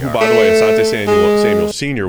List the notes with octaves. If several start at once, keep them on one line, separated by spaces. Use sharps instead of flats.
A3
G#3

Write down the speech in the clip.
Who, are. by the way, Asante Samuel, Samuel Sr.